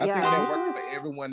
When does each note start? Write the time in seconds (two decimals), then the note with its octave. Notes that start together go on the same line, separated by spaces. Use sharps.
0.22 F#4 G4 C6 D#6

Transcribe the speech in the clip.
I yeah, think that Nicholas. works for everyone